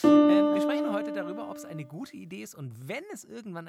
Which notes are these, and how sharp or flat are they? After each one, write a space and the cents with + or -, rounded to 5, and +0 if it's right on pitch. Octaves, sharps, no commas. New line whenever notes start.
D4 +15